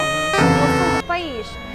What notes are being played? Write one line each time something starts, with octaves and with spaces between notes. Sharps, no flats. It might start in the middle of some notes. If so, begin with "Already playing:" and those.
Already playing: D#5
G4
F#1 E2 C3 A4